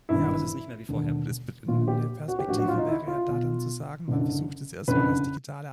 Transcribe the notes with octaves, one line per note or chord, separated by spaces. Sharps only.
G#1 G2 E3 E4
E1 D#2 D3
A#1 A#2 F4
G4
F#4
G4
A#1 A2 E3 F#4
F#4
F4
D#4
E4
F4
B1 B2
F#1 F#2 D3
F#1 F2 D3 B4